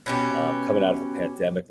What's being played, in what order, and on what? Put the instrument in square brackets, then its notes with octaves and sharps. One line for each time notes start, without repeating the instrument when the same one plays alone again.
[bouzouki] B2 C#4 G4